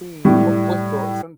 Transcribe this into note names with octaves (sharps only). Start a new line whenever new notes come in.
A2 G3